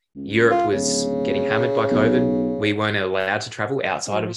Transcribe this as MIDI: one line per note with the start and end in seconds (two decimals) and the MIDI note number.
0.16 0.63 37
0.51 0.67 65
0.73 1.51 26
0.73 2.77 49
1.91 2.57 35